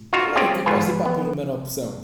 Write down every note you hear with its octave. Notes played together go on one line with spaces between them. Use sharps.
D#4 F4 F#4 F5
C4 C#4 F4 G4 G#4
G1 G#2 F4 B4 G#5
B3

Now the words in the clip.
Agora é capaz de ir para a primeira opção.